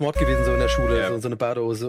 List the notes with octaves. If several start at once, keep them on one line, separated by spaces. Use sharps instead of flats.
A#1 C#5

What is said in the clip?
Mord gewesen, so in der Schule, Ja. so, so eine Badehose.